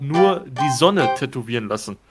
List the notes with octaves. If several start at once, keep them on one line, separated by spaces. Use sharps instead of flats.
G4 B4 D5 F5
D5 G5 C6
G4 C5 G5